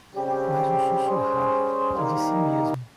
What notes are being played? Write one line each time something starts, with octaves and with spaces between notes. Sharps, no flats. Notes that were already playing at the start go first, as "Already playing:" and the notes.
C#3 G3 C4 G4
G3 C#4 G#4 C5
D#3 G3 A#3 D#4 A#4